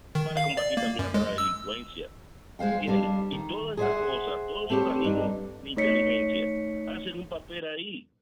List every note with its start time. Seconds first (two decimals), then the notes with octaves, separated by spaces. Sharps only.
0.15 D#3
0.37 F5
0.57 D5
0.77 A#3
0.99 F#2
1.14 G#3
1.38 E6
2.59 G#3 C5 F5 G5
2.87 F2 G3 D4 F5
3.32 D#3
3.77 G#4 A4 C5 D5 E5 F#5
4.70 A3 C4 G4 B4 C#5
5.04 G2 D4 D#4
5.76 A3 D#4 C#5 B6 C#7